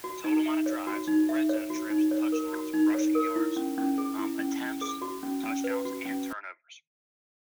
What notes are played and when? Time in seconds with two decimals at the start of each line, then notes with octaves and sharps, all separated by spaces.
0.04 F#4
0.24 D#4
0.46 E5
0.66 C#5
0.87 F#4
1.07 D#4
1.29 E5
1.49 C#5
1.70 F#4
1.90 D#4
2.11 C#5
2.32 A#4
2.53 F#4
2.74 D#4
2.95 C#5
3.15 A#4
3.36 E4
3.56 C#4
3.78 C#4
3.98 G#4
4.19 E4
4.39 C#4
4.60 C#4
4.81 G#4
5.02 F#4
5.23 C#4
5.44 C#4
5.64 B4
5.85 F#4
6.06 C#4